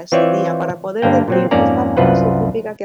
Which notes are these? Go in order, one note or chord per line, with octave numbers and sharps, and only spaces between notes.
E3 C4 F4 C#5 D5 E5
G2 D3 A#3 G5
A#2 F#3 C4
F2 G#2 A#3 C#4 D5 A#5
C2 F#2 F4 B4 C5 F#5